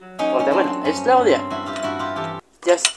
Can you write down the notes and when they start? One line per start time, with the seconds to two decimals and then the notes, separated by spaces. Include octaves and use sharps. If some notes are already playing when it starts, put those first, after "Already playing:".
Already playing: F#3
0.19 A#3 C#4 D#4
0.40 C#4
0.51 F#3 C4 D4
0.85 G2 C#4
1.17 G2
1.29 C4
1.50 G2 E4 F#4
1.66 F4 G4
1.83 G2 E4 F#4
1.99 F4 G4
2.16 E3 G4 A4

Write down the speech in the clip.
Porque bueno, es Claudia. Ya